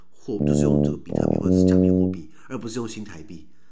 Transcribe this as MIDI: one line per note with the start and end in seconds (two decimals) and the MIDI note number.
0.39 0.89 38
1.10 1.38 27
1.45 2.09 42